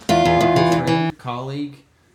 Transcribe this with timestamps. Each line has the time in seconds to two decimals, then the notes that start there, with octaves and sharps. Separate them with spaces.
0.09 E2 F4
0.25 E2
0.41 E2
0.56 E3
0.72 E2
0.87 E3